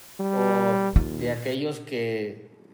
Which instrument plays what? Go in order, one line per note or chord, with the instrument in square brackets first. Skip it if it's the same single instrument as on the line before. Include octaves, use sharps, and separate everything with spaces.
[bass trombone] G3
[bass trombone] D#2 [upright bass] F4